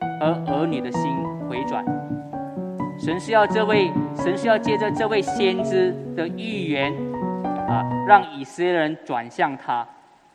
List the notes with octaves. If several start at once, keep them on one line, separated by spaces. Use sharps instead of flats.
E3 F#5
E3
D4 G5
B3
E3 A#5
E3
B5
D4
A#5
B3
D3 F#5
D3
C#4 G5
F#3
D3 B5
D3
B5
C#4
A#5
F#3
D3 A#5
D3
C#4 B5
A#3
D3 A#5
D3
G5
C#4
F#5
A#3
C#3 E5
C#3
B3
F#3
C#3
C#3
B5
B3
A#5
F#3
D4 G5
G5
B2 A#5
B3 A#5